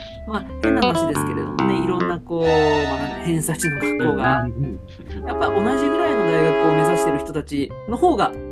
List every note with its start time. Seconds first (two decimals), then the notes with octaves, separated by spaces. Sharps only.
0.64 A2
0.82 B3
0.95 E4
1.15 D2
1.59 C2
2.00 F2
2.42 D#5 E5 F#5 A5 A#5 E6
3.62 G6 A6 D7
3.82 D4 G#4 C7 D7
3.99 A#4 F#6
4.24 E5 G#5 D#6 F#6 G#6
5.23 C#4 E4 G#4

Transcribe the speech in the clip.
まあ、変な話ですけれどもねいろんなこう、まあ、なん偏差値の学校が、やっぱ同じぐらいの大学を目指してる人たちの方が